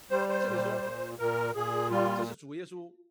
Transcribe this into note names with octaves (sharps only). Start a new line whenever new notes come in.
G3 C5
C5
A#2
A#2
A#2 A#4
A#2 G#4
G3 F4